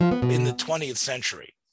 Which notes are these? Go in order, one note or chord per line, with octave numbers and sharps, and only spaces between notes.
F3
B3
B2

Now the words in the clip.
in the 20th century.